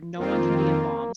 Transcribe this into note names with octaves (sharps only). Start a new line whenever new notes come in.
F2 D#3 A#3 C4 F4